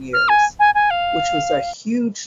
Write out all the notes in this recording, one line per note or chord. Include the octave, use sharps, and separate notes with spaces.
F6
G#5
G#5
G#5
F5